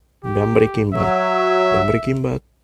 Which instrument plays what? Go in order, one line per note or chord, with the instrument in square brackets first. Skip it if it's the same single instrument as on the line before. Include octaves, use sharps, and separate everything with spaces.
[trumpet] G4
[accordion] F#3 [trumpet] E5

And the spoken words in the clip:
vean Breaking Bad, vean Breaking Bad